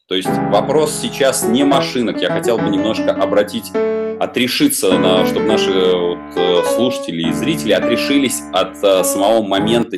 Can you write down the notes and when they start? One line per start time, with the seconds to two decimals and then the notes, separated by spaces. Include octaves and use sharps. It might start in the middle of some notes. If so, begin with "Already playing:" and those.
0.25 C#2 C#3 E3 G3 G4
1.42 F#3 F#4
1.60 F#4
1.71 E3 E4
2.15 D4
2.29 E3 E4
2.44 F#3 F#4
2.58 F#2 D3 E3 E4
2.78 D4
2.97 D4
3.16 D4
3.74 A3 A4
4.91 D2 D3 B4
5.04 A4
5.16 B3 B4
5.38 A4
5.49 G3 G4
6.37 G4
6.47 A4
6.56 B4
6.66 C#4 C#5
7.24 D2 D3
7.82 D4 D5
8.98 C#4 C#5
9.57 E2 C#3 E3